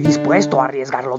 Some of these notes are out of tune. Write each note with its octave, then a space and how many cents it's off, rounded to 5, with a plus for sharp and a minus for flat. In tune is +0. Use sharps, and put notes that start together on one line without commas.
D3 +0 D4 +15